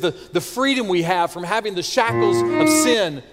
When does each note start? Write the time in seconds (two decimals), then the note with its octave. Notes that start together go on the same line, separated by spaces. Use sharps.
2.08 A#2
2.50 D#4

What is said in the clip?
the, the freedom we have from having the shackles of sin